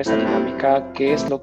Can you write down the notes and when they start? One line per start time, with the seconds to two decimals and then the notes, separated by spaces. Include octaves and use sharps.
0.06 A2 F#3 C4 E4
0.23 G2
1.07 C3 E3 A3 C4 E4